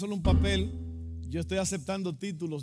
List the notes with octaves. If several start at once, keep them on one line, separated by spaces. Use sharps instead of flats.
E2 C4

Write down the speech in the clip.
solo un papel, yo estoy aceptando títulos